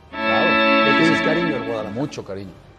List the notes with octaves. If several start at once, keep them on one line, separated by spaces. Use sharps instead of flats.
A3 C#4 E4 C#5 A5